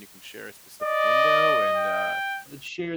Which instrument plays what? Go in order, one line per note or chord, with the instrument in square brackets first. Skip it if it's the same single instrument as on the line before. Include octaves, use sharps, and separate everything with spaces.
[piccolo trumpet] D5 [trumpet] D#5
[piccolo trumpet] G5